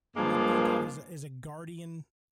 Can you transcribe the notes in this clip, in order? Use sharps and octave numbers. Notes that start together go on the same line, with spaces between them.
G2 F3 G#3 A#3